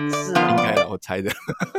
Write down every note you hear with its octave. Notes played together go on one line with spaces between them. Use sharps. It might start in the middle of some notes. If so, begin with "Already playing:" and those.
Already playing: D3
D5
F3 B3 F4 F5
D5
D5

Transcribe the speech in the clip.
是啊、哦，应该啦，我猜的。